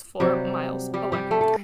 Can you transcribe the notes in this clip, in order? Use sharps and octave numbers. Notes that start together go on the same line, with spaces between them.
C3 F#3 G3 G4
G3 G4
G3 G4
A3 A4
A4